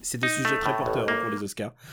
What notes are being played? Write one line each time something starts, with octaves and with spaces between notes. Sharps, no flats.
D#4
A3
A2
A1
A#3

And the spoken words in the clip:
C'est des sujets très porteurs hein, pour les Oscars.